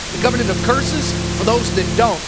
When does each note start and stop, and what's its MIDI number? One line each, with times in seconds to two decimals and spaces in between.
0.13 2.06 38
0.13 2.06 45
0.13 2.06 53